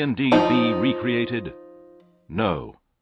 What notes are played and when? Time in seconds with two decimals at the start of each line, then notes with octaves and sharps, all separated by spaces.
0.32 F3 D#4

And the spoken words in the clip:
indeed be recreated? No,